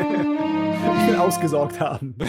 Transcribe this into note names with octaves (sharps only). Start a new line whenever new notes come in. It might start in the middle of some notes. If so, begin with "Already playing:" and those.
Already playing: D4
G#2 F3 D#4
F4